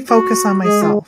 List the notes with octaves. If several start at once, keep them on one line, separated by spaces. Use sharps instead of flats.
F#4
G#3 G#4
F4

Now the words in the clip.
focus on myself.